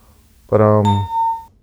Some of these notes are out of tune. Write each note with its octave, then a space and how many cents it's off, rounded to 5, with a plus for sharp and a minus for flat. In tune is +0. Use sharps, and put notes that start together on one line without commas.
A#5 -40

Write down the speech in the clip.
But, um,